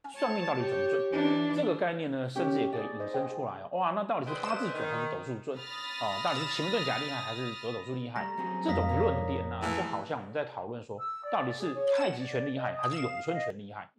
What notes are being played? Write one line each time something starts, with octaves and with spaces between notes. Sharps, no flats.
C#5 A5
G4 C#5
E3 D4
C#4 G4
D#4 G#4 D5
C5 D#5
G#4 C5 G5
G#3 C4 B4 C5 D5 D#5
D#3
B5 D#6 F6 A6 A#6
G3 A3 A#5 A#6
F#3 C4 G#4
F2 A2 F5 D#6 A#6 B6
A#4 C#5 D5
E3 A3 G#4 A5
E6
D5
G#4
C#5
F#5
D5
D#5
D#6
F5
D#5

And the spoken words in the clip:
算命到底准不准？这个概念呢，甚至也可以引申出来。哇，那到底是八字准还是斗数准？哦，到底是奇门遁甲厉害还是左斗数厉害？这种论点呢、啊，就好像我们在讨论说。到底是太极拳厉害还是咏春拳厉害？